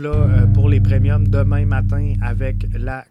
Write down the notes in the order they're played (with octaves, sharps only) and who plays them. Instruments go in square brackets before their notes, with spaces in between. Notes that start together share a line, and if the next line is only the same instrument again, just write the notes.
[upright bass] E1 G2